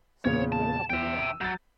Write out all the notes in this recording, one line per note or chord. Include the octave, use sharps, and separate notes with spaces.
E2 A#2 C#3 C#5
A5
E2 E5 G5
E6 D#7
F#3 G6 A6